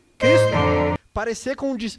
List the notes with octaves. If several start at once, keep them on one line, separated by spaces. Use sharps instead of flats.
A2 C5 D#5
F2 D3 A4 D5 A#5